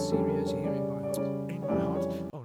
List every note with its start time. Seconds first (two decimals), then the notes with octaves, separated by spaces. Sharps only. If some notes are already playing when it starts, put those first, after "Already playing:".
Already playing: F2 D3 G3 C#4 A4 C#5
0.11 F2 D3 G3 C#4 A4
0.29 A#4
0.46 C#5
0.64 C#3 G3 C#4 D5
0.77 D5
1.03 D5
1.10 C#5
1.16 C#3 G3 C#4 D5
1.62 C#5
1.68 F2 E3 G3 C#4 D5
1.95 C#5